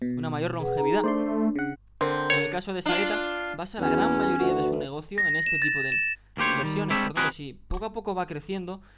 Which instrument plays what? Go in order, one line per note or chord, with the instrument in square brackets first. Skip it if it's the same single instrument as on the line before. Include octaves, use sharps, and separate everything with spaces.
[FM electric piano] B2
[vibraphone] G#4 B4 F#5
D#4 G#4 A#5
[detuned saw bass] A3 [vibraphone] D4 [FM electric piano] C5 D5 C6
[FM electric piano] C#3 F#5
[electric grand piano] D3 [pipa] C4 [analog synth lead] A#4
[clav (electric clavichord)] C#5
[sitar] D4 F4
[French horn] E2 [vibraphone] B3 F#4 G#4 [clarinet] C#4
[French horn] D2 [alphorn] F#4 [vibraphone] B4 E5
[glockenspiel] A#6
E7
A6
E7
[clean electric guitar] D2 A#3 G4 C5 C#5
D#3 G3
G3 G#3 C4 D4 C#5 E5
C4 F#4 G#4 A#4 B4 D#5